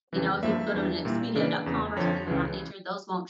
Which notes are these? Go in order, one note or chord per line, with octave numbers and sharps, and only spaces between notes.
F2 C#3 E3
G2 F3 A#3 E5
E2 E3 G3 D4
A#2 G3 A#3 E4
C#3 E3 A#3 D4 D5
E2 C#3 E3
F2 D3 F3 C#5
C#2 C#3 E3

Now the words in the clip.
You know, if you go to an Expedia.com or something of that nature, those won't